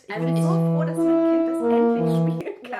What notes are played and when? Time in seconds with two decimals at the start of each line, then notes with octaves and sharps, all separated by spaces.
0.17 E3
0.98 E4
1.61 A#3
1.98 E3